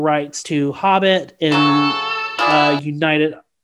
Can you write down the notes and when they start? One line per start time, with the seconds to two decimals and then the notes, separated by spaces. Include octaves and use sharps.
1.52 C#3 F#3 A4
2.39 E4 F4 G#4 D5
2.50 D3